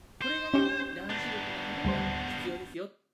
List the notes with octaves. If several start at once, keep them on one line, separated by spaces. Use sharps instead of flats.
C5
C#4 D#4 G4
B3 D4 G6 A#6
D2 G3 C5